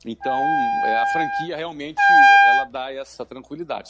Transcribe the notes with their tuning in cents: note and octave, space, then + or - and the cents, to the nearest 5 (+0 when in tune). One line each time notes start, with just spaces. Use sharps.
G5 +35
G5 +35